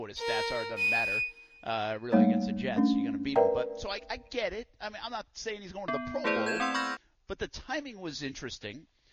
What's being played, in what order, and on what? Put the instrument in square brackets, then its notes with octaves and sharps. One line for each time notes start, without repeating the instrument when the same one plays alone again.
[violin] A#4
D#7
[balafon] G3 A3 A#3 D#4 C#5
A3 C#4 D4
A#4 B4 D5 E5 G5 A#5
[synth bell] B3
A3 E4 G#4 B4 C5 D5
G6 G#6 E7
C4 F#5 C6 E6
B5 C#6 F6 G6 A#6